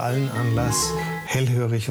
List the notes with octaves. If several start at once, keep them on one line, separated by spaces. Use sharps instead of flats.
G#4 D#5
C#4 A#6
C#2 D#3
F#4 G#5 C6
E3 A4
G#5 B6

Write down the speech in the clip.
allen Anlass, hellhörig